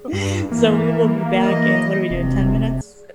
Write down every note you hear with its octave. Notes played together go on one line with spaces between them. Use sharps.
G2
E3 A#3
E3 D#5
E1 C3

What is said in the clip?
So we will be back in, what are we doing, 10 minutes?